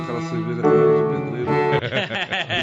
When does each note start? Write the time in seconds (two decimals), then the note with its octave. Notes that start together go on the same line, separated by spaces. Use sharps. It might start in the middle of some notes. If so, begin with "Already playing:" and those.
Already playing: E3
0.63 D#3 A3 D4 F#4 A4
1.04 C#3
1.47 D3 A3 D4 F#4 A4